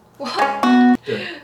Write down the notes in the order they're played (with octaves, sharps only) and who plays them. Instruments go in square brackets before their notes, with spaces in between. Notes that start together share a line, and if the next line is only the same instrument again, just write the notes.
[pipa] G#3 C#4
[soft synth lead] B3 [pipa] F#4